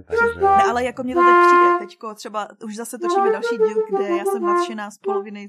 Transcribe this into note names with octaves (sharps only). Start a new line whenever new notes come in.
A4
A#4
G4
F4
F4
G4
A4
A#4
A4
A4
G4
F4
G4
F4
G4